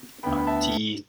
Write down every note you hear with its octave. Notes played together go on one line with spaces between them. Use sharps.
D2 D3 B3 G5 B5
B5
E5 A5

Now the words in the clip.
ti